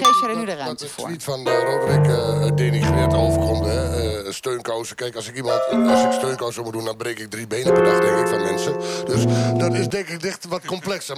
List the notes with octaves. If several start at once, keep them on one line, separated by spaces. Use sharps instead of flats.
D6
F4 G4 A#4 C5 D#5 F#5
G1 D3
E2 A3
C5 D#5 E5 D6 E6
A#3 G4 D#5
C5 C#5 F#5 G#5 C6 F#6
F3 F4 F#4 G#4 A4 C5
A4
A#2 A3 B3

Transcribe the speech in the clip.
Geef jij er nu de dat- ruimte dat voor? het van eh, Roderick eh, denigreerd overkomt. Hè? Eh, steunkousen. Kijk, als ik iemand, als ik steunkousen moet doen, dan breek ik drie benen per dag, denk ik, van mensen. Dus dat is denk ik dicht wat complexer.